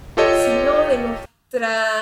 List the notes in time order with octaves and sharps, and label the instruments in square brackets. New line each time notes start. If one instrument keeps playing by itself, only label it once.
[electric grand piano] F4 G4 A4 C#5 D#5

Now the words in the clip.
sino de nuestra,